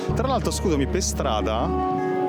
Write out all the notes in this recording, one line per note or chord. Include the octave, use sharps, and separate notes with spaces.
D2 G#2 D3 G#3